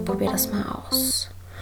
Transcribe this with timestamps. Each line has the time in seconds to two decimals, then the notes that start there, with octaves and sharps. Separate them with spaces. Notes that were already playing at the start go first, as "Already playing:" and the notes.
Already playing: F3 A3
0.08 G3 B3
0.27 A3 C4
0.92 C4